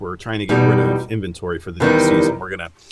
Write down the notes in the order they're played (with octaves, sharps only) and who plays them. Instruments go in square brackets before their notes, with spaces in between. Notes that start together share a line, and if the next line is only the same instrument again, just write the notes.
[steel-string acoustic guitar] E2 B2 G3 D#4
E2 C3 D#3 G3 D#4